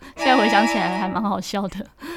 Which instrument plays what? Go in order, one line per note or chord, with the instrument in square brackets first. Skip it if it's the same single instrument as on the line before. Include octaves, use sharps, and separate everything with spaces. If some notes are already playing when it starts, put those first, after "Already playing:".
[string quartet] E4 D5 E5 G#5 A#5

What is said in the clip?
现在回想起来还蛮好笑的。